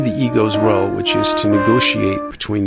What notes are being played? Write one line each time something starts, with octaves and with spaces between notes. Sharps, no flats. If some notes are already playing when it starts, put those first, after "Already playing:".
Already playing: D#4
D4
D#4
F4
D#4
D#4
D4 C5
D5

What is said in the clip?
the ego's role, which is to negotiate between